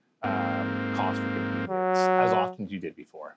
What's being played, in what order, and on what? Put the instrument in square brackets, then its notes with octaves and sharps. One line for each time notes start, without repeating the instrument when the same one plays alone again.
[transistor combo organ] G#2 A#3 C4
[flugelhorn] F#3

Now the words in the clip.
um, cost for convenience as often as you did before?